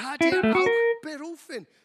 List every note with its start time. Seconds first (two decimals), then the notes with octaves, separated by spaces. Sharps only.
0.21 E4
0.32 F#4
0.43 A3
0.55 F#4
0.66 A#4